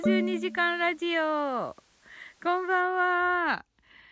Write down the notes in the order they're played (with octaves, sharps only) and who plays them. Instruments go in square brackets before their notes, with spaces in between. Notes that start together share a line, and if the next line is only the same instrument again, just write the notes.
[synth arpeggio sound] A3 D5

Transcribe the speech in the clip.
12時間ラジオ。こんばんは。